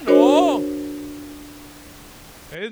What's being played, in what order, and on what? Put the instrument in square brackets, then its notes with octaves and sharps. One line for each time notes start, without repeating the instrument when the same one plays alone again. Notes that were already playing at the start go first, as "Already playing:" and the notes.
[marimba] D4 F#4 A#4 C5 C#5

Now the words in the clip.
no, ustedes